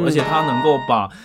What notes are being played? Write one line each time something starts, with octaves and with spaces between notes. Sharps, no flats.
G#3 A3 D4 A#5